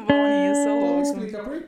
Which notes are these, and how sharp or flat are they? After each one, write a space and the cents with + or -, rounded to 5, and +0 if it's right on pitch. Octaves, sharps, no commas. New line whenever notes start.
D4 -45